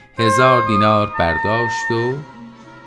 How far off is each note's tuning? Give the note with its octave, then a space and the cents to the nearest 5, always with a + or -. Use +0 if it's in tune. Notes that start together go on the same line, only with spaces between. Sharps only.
C5 +30
D#6 -25
A#5 -45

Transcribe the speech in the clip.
هزار دینار برداشت و